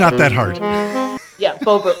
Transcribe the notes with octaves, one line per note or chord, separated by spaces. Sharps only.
B2
F3
G#3
C4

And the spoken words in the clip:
not that hard. Yeah, Bobert.